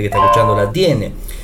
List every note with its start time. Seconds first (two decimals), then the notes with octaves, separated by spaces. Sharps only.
0.12 F5
0.15 B5
0.17 C6
0.20 A5
0.22 D5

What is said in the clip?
que está escuchando la tiene